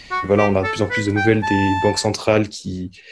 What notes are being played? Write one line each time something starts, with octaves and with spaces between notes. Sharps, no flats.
F#4
G4
A4
B4
G5
A5